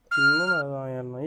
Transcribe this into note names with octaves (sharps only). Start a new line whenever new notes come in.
F6